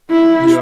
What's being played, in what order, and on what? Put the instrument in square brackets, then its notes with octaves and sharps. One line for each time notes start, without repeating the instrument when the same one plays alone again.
[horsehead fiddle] E4